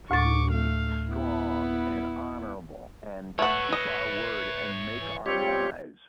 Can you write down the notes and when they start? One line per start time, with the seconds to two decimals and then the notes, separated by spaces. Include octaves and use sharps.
0.11 D2 A2 C#6 D6 A6
0.51 A3 F5
1.10 B3 E4
3.39 A3 B4 C#5 E5 F#5
3.72 D#5
5.00 E3
5.26 G3 C4 F4 G4 C#5